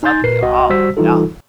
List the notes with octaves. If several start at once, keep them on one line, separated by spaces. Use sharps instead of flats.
D#4 G#5 C6 G6 A6
A#2 A#4 B4 C7
C2 F#4 D#5 F#5
G3 F#4 C5 E6 B6
E3 G3 D#4 F4 A4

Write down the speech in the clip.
sant? Ja, ja.